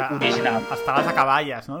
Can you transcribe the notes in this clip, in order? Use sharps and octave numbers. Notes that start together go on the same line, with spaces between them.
A#1 A#2 G3 A#3 F4 A#4
A#2 G#3 C4 E4 C5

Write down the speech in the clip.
original. Està a les acaballes, no?